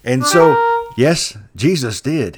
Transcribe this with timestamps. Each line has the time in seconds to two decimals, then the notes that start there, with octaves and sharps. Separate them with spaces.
0.21 D4
0.31 G4
0.40 A#4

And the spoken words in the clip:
And so, yes, Jesus did.